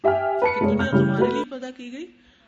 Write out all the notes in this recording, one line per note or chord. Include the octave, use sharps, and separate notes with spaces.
G4 E5 G5 G#5 F6
B4 A5 C#7
F1 G#3 C#5
F6 G6
C#3 E3 G3
A3 F#4 A4 B4